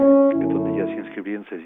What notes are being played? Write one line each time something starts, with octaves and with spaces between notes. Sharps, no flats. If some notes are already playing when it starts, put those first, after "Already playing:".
Already playing: C#4
F#2 D3 F#3 A3 E4